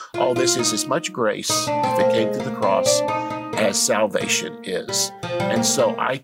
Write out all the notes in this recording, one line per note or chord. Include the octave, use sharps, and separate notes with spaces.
F4
F4
D#4
D#4
D4
C4
A#3
G#3
A#3
C4
D4
D#4
D#4
A#3
A#3
G3
F3
G3
A#3
A#3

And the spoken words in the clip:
all this is as much grace, if it came through the cross, as salvation is. And so I